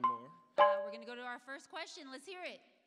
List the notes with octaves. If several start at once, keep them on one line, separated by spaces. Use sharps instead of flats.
C6
D5 G#5 C6 G#6